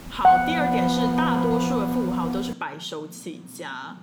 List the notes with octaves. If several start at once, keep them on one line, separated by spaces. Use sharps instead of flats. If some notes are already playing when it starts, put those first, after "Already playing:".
F3 B3 F#5